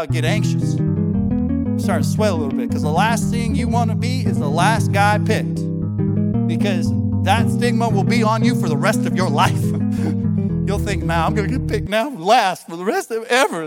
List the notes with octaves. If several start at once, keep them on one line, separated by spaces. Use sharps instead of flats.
B2
E3
B2
E3
G2 D#3
D#3 G3
G2
E3 G#3
E1 G3 A#3
G#3 B3
E2
A#3 C#4
G#2 G#3 B3
G3 A#3
G#2
D#3 G3
G2 G3 A#3
A#3 C#4
G2
A#3 C#4
G2 G#3 B3
E3 G#3
G2 E3 G#3
E3 G#3
E1 D#3 G3
E2 C#4
B3
A#3
G#2 E3 G#3
G#2
B2 G3 A#3
A#3
E3 G#3
B2
D#3 G3
G#2 D#3 G3
E3
G#2
E3
G2
G2
G#2
D#3 G3
G#2
E3 G#3
A#2 G3 A#3
A#2 G#3 B3
G2
G2
B2 G3 A#3
B2
B2 E3 G#3
G3 A#3
B2
C#3 G3 A#3
C#3
B2 G#3 B3
G3 A#3
B2
G3 A#3
G#2 D#3 G3
E3 G#3
G#2
G#3 B3
G#2 G3 A#3
G#2 E3 G#3
G3
E1 E3 G#3
D#2 E3
E1 E3
E2 D#3
E1